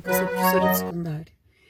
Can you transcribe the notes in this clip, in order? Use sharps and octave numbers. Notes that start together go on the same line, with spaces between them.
F#3 B4
B4
F#3
C#5
F#2
D#5